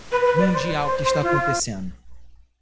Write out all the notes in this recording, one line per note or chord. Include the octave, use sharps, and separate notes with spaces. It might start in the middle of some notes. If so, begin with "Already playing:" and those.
B4
B4
D5
C5
C5
C5
F4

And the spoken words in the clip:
mundial que está acontecendo.